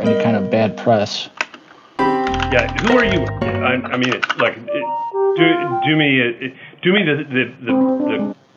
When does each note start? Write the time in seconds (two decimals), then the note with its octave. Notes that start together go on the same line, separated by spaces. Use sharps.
0.03 G3 B3 A#4 D#5
1.99 D3 C4 G4 B5
2.27 E1 A#3
2.90 A#4 C5 E5
3.03 G#1 D#2
3.42 G1 G2 A#3 F#4 C#5
4.67 D5
4.82 A#5
5.13 G4
5.36 F4
5.71 G5
7.69 C4
7.81 C4
8.00 D4
8.19 G#3